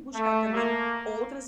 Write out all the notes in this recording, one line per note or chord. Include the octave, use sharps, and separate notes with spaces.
A3
A#3